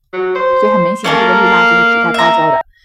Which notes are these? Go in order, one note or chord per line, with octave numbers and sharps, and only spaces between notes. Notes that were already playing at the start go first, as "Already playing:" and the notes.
F#3
C5
A#3 C#4 A4 A#4
E5 A#5